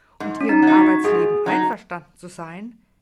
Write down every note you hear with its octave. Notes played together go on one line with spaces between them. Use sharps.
G#2
C#4
D#4
F#3 D#4
F#4
G#2 G#4
F#3 D#4